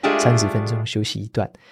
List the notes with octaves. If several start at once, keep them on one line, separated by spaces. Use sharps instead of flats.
G#3 A3 D4 F4 G4 G#4